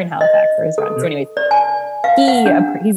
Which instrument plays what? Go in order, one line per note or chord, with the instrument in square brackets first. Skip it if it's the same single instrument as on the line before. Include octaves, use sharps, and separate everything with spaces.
[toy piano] D#5
A4
D5
G#5
F5
F#5
D4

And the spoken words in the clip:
in Halifax, or is Ron? So, Yep. anyways, he he's